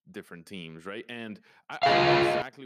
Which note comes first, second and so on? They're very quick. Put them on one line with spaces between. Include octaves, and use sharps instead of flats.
F5 G#4 D#5 F4